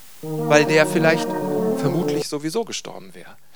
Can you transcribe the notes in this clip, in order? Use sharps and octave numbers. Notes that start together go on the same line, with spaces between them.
D#3
A#3
D#4
F#3
D#3
A#3
D#4
F#3
D3
A3
C4
F3
D3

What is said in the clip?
weil der vielleicht vermutlich sowieso gestorben wäre?